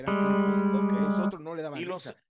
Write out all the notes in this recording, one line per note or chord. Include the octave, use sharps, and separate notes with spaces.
G3 G#3